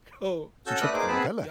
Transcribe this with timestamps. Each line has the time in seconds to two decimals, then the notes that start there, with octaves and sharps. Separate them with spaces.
0.67 C#4 F#4 A4 E6 G6
0.81 A3 B4 D5 D#6 F#6
0.93 A#3 D#4 G#4 C5 D6
1.08 B3 C4 G#4 B4 A5 B5